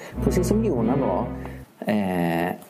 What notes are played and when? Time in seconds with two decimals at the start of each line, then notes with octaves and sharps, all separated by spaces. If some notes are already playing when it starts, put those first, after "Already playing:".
0.14 B1 B2 A3
0.74 C2 C3 F3 B3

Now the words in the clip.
Precis som Jona var eh,